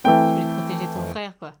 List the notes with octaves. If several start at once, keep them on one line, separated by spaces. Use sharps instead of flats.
E3 A3 C4 G5